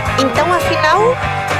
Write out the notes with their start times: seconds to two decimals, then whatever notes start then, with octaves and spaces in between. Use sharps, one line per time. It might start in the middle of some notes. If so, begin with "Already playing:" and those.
0.19 A#3 D#6
0.39 F3 D#5 E5
0.52 C#5
0.75 D#5 C6
0.98 F3